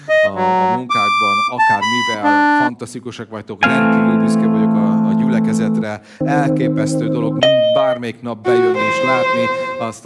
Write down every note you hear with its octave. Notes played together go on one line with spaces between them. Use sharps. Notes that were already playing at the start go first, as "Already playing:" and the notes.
D#5
F#3
D6
A5
B5
D4
E3 A3 C4 F5 G#5
D#3 C4
D#5
F#4
C5